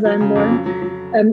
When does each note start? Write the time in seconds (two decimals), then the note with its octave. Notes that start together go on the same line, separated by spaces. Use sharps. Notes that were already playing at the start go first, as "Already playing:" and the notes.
0.05 F#3
0.20 C#3
0.35 F2
0.51 F#3
0.66 F#3
0.82 F#3